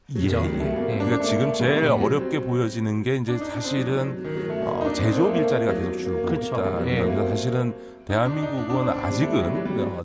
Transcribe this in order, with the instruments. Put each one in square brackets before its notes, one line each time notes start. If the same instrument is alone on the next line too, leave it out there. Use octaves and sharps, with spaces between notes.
[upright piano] F#3
D#3
D#3
G3
F#3
A3
G3
A#3
C4
D4
D4
A3
A#3
A3
G3
G3
F#3
C4
D4
D#4
D4
C4
F#3
F#3
D#3
F#3
A3
A#3
A#3
D#4
D4
C4
C4
A#3
A3
A#3
F#3
F#3
A#3
A#3
A#3
A#3
A#3
G3
F#3
F#3
A#3
A3
A#3
C4
D#4
D4
D#4
D4
D4
C4
D4
G3
A3
G3
F#3
F#3
G3
F#3